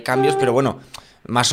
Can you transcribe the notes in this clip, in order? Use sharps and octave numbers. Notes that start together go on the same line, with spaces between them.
G4